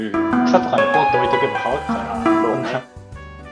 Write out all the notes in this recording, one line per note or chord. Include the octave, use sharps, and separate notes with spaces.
E4
B3
C#5
G#5
B4
B5
G5
A#3
E4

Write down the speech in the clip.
草とかにポッと置いとけば乾くから、そん。な、